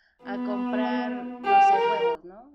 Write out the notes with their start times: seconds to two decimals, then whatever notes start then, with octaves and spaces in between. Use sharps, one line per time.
0.23 B3
1.45 G4
1.76 A#4